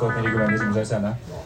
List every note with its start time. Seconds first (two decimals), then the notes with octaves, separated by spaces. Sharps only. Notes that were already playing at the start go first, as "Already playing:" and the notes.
Already playing: B1 B2 F#3
0.09 B3
0.25 B3
0.37 B3
0.49 E4
0.60 B3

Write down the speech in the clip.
tuhat nelikümmend esimese asjana.